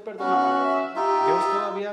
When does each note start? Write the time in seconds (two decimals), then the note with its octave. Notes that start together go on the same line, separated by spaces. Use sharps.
0.19 B3 C#4 F#4 F#5
0.62 E5
0.96 D#4 F4 G4 E5